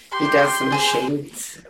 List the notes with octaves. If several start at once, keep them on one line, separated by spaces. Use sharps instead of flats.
G4 C6
G#4 C5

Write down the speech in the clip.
He does the machines,